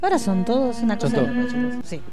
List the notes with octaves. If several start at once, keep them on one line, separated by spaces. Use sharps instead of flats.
A#3
A#3
B3